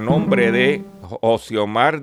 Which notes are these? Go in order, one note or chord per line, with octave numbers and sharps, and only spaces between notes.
E3
G#3
G3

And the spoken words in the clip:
nombre de Omar